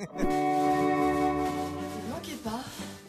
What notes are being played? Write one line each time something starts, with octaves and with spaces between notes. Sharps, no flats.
D3 F#4